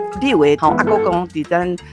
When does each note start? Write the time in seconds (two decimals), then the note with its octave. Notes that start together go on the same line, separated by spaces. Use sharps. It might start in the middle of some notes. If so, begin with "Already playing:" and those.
Already playing: G#4
0.67 G#2 E3 B3 E4
0.87 A4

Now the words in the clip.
立委吼，阿哥讲伫咱